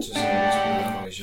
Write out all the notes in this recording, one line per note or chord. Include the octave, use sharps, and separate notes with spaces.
A2 G#3 D4 G4 F#5 G5